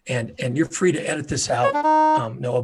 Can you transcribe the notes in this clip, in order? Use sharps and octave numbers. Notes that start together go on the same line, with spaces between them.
C#5
D4
D#4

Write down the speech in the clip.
And and you're free to edit this out, um, Noah.